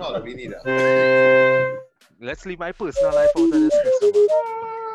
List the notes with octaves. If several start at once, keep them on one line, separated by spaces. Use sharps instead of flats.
C3 C5
C#5
D5
E4
D#4
D5
C5
G#4
G#4
D#5